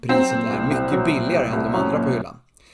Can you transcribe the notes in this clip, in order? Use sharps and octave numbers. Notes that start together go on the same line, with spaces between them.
F#3 C4
A#2
C2
C2
F#3
A#2
C2
C2
F#3 C#4
A#2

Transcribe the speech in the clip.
priset är mycket billigare än de andra på hyllan.